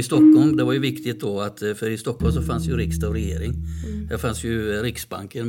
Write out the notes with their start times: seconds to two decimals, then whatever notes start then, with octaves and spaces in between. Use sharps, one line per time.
0.14 D#4
2.20 D#2 E3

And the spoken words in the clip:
i Stockholm, det var ju viktigt då att, eh, för i Stockholm så fanns ju riksdag och regering. Där fanns ju eh, Riksbanken